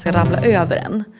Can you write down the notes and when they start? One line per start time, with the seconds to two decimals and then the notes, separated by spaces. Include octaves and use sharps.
0.06 F#3
0.16 G#2
0.25 C3